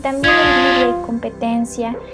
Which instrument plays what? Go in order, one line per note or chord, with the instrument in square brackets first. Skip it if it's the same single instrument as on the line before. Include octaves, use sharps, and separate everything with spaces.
[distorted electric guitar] C#4 D4 [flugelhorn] F4 [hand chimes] D#6 G#6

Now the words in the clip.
también envidia y competencia,